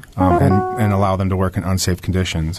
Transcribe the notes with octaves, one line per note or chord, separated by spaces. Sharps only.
C#4
F4
C#3
F#4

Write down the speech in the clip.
um, and and allow them to work in unsafe conditions.